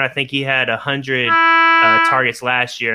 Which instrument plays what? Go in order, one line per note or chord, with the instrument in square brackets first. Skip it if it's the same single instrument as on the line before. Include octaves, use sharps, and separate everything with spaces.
[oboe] E4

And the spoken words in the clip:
I think he had a 100 uh, targets last year.